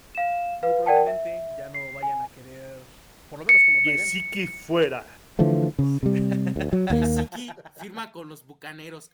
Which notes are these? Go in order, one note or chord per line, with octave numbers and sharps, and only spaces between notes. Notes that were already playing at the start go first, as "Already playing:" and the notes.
F5 E7
B4 F5
A#4 D5 F#5 G5 A5
E5
C7
G#5
C#7
D3 E3 F3 A3
C#3
C3 G3
D2
F#3
D#2 A#3